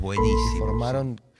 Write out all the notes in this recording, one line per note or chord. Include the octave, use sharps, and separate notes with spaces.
A#1 A#3 A4 B5 C6